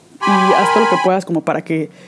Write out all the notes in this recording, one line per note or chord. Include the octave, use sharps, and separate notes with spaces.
G4 G5 G#5 B5 C6
A#4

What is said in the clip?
y haz todo lo que puedas como para que